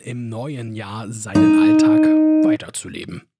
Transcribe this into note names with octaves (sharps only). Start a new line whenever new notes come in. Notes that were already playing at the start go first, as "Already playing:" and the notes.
D#4